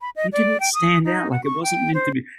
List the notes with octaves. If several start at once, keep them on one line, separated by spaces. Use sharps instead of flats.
B5
D#5
D5
G5
D#6
D#4
F#5
C#6
G5
C5